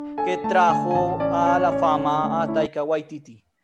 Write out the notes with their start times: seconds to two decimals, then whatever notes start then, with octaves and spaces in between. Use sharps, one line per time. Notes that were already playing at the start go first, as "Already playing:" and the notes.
Already playing: D4
0.18 A4 G#5
0.44 A3 A5
0.69 D3 G#5
0.91 G#5
0.95 A1 A5
1.20 C#4 D5
1.46 C#4 C#5
1.72 C#4 C#5
1.98 D3
2.23 A3
2.49 E4